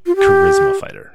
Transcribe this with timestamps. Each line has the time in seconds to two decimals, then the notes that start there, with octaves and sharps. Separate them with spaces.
0.06 F4
0.16 G4